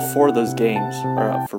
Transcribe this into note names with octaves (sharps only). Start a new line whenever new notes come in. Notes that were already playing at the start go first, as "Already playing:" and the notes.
Already playing: C3 F#5
E4
C3
C3 A5
C3
G5